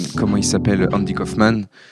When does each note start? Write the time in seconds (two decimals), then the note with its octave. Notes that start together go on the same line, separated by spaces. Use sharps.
0.14 E2 B2 A3 D4
0.78 C#2 C#3 F#3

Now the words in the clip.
comment il s'appelle Andy Kaufman.